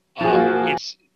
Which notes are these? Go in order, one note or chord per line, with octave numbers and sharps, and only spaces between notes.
F3 A#3 F4 F#4 G#4